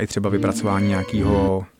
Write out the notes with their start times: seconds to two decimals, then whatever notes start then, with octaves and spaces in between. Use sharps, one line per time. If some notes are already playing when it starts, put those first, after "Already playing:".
0.23 A2 A#3 D4
0.55 B4 C#5 C6 C#7
1.11 D#2 C#4 G4 A5 F#6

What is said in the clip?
i třeba vypracování nějakého